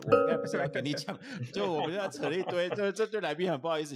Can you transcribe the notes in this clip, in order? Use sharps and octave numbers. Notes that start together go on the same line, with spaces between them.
C#4 A#4 B4 C#5